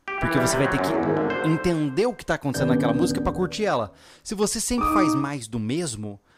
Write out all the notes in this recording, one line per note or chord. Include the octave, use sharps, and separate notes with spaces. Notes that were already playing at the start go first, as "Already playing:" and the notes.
G4
E3
G3
C3
F#3
F#2
E2
G#1
D3
C5
D#1 B3 D4 D5 G6
D#4 D6 D#6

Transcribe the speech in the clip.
Porque você vai ter que entender o que tá acontecendo naquela música pra curtir ela. Se você sempre faz mais do mesmo,